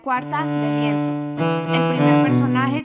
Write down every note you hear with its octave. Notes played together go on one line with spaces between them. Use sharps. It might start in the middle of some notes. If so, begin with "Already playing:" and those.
D3
E3
E3
D3
B2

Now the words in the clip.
cuarta de lienzo. El primer personaje